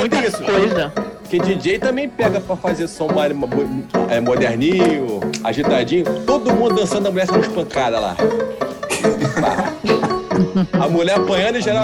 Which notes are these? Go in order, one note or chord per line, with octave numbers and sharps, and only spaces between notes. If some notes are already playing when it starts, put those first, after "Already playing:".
C2 D5
D#5
D#5
C3 F#3 D5
C5
D5
C2 D#5
C3 F#3
C2
C3 F#3
C2
C3 F#3
D2
C3 F#3 A#3 D#4
D#5
D2 D5
C3 F#3 A#3 D#4
D2
C3 F#3 A#3 D#4
D2 C5
F#4
C3 F#3 A#3 D#4 G4
F#4
C3
F#4
D#3 A3 C4 D#4 G4
C3
D5
D#3 A3 C4 D#4 D5
A#4
C5
C3 D5
D5
D#3 A3 C4 D#4 D#5
D#5
C3 D5
D#4
D#3 A3 C4 D#4 F#4
F#4
F#2 D#4
F#3 C4
F#2 F#4
G4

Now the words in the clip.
Muita tem isso. coisa. Que DJ também pega pra fazer som é, moderninho, agitadinho. Todo mundo dançando a mulher sendo espancada lá. a mulher apanhando em geral